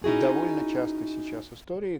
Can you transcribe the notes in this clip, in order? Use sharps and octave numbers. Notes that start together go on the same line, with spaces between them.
C#4 D#4 E4 F#4 G#4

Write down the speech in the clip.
довольно часто сейчас истории,